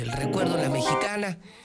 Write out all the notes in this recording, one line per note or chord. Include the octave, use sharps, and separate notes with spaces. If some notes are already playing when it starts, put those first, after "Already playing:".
F5 G#5
B2 D3 D#3 G3 G#3
C3 D#3 F3 F#3 B3 F4
C4 D#4 E4
D#4
G4 C5 F#5 A#5 C6 D6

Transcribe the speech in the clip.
El recuerdo en la mexicana,